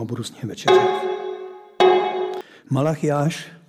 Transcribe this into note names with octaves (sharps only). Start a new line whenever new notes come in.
F#4 G#4
F#4 G#4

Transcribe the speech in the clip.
a budu s ním večeřet. Malachiáš,